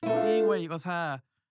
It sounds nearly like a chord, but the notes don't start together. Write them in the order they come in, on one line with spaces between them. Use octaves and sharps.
E4 A3 A4 D4 F4